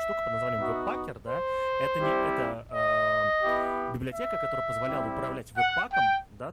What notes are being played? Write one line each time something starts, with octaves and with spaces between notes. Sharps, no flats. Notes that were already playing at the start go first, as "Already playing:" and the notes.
Already playing: E5
B3 D#4 F#4
C5
G3 C4 E4 G4
D#5
B3 E4 G4
E5
G3 C4 E4 G4
F#5
G5